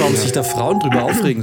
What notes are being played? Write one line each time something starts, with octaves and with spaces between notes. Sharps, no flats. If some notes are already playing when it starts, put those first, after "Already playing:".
Already playing: F#4 G4
A#4
B4
F5
G#5
G5
G#5
F#5
G5